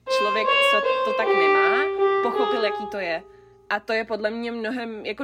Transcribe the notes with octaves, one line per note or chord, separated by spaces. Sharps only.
C5
C#5
C5
G4
G4
G#4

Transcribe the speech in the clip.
člověk, co to tak nemá, pochopil, jaký to je. A to je podle mě mnohem jako